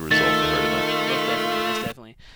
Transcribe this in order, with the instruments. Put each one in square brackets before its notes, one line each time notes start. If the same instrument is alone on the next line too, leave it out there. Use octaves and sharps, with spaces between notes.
[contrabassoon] D#3 [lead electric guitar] A3 [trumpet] F4 [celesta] A6